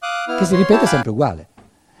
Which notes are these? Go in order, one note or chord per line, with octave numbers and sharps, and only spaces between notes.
F5 D6 D#6 F#6
B3 E4 F6
C#5 C6
E4 G4 C#5 A5
F5 G5 G#5 B5 D6 F#6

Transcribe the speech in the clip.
che si ripete sempre uguale.